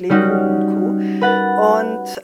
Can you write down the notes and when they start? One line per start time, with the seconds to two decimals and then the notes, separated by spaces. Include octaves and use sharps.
0.10 G3 C#4 D#4 F#4
1.21 B4 F#5 A6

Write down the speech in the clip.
Lebkuchen und Co. Und